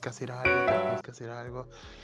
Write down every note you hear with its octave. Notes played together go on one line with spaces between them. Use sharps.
B3 C#4 F#4 D7
G2 F#3 E5